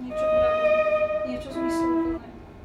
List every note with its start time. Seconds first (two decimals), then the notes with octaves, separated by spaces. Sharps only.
0.14 D#5
1.52 E4